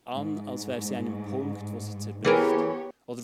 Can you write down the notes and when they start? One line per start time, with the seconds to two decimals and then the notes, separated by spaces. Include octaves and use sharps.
0.15 G#2
2.25 E3 B3 G4 G#4 A#4 C#5